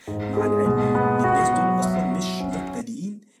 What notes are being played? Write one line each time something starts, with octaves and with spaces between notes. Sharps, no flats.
G#2
G#3
B2
B3
F#4
F#3
E5
F#4
C#4